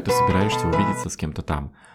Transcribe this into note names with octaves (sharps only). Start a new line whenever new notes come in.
B2 B4
B2
A4
B2
E3 B4